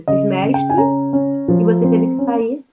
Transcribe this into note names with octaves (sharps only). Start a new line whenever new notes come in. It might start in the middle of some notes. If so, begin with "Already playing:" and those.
C#3 D#5
C#3
G5
G#5
C#4 A#5
C#4
F3
C4
C#4